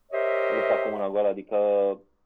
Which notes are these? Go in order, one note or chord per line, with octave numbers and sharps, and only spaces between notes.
G4 A#4 C5 C#5 D#5 E5